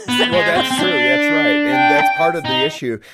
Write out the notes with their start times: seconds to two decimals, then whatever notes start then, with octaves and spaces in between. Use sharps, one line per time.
0.09 B3
0.33 G#3
0.56 C4
0.71 C4
0.79 D4
1.73 G5
2.45 D#4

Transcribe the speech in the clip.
so, well, that's true. That's right. And that's part of the issue.